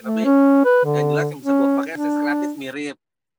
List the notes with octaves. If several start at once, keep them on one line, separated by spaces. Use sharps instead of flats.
A3
C#4
B4
D3
C#4
D4